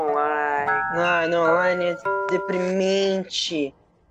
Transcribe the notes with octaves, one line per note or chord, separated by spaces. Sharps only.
E5 F#5
G5 A#5 E6 F#6 G#6
F#6 E7 F7
C#5 F6
G4 D5 B5 F6